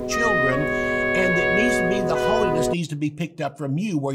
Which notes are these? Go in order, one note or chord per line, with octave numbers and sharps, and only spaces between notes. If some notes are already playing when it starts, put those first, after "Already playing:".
Already playing: B2 G#3 B3
D#5
C#5
B2 G#3 B3
B4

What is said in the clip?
children. And it needs to be, the holiness needs to be picked up from you, where